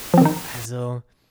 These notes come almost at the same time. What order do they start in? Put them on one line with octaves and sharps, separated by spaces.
F3 C4 D#3 D#4